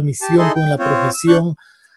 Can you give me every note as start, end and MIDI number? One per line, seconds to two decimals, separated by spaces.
0.22 0.35 67
0.22 0.35 81
0.38 0.52 63
0.38 0.52 64
0.38 0.52 68
0.38 0.52 69
0.38 0.52 75
0.38 0.52 84
0.55 0.73 79
0.79 1.10 60
0.79 1.10 65
0.79 1.10 72
0.79 1.10 73
1.14 1.25 88
1.28 1.37 62
1.28 1.37 85
1.28 1.37 90
1.28 1.37 91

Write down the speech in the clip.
misión con la profesión,